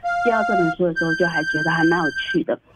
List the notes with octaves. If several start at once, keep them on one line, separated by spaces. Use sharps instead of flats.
F5
G6